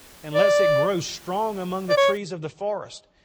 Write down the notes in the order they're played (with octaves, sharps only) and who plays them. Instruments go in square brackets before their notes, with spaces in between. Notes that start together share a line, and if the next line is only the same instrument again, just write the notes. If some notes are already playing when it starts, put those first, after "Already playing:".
[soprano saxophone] D5
D5
C#5